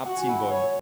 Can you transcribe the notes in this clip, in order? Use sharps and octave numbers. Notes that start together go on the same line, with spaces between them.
F#4 F#5
G#5
E4 F#5
C#5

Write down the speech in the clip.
abziehen wollen.